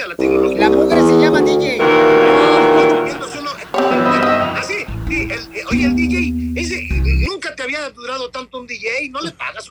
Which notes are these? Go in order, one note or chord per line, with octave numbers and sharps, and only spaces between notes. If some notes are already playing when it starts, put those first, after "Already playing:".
C2
C2
E2
D2
D#2 A#2 E3 F#4 G4 A#4
C4 G4 C#5
A#1 E3 F#3 B3 E6 G6
G2 C5 D#5 E5 B5
D#3
F#1 F2 F7
A1
E4
D#2 B3
C2 E3